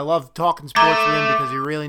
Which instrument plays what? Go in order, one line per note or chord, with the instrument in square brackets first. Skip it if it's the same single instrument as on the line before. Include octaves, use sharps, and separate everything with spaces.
[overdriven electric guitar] A3 A4 [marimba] A#5 G#6 [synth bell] D6